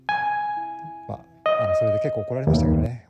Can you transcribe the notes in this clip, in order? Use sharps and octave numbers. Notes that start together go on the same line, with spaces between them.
G#5
D#5
D#2